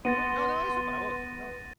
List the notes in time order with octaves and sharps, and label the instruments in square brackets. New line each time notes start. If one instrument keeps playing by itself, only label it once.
[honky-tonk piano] B3 [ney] C6 [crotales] A6 A#6 D#7